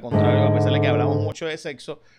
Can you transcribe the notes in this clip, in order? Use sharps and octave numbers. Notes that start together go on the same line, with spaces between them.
G#2 D3